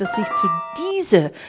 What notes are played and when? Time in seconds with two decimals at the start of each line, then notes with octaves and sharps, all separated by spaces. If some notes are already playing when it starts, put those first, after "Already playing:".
0.05 F5
0.13 A#5
0.22 E5
0.31 D6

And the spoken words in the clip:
dass ich zu diesem